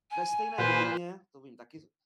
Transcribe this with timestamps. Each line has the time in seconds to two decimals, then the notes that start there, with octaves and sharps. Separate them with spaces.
0.11 G#5
0.58 A#2 B4 C5